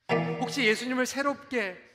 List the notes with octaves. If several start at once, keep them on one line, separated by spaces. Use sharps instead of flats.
B2 D#3 E3 A#3 B3 D5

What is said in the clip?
혹시 예수님을 새롭게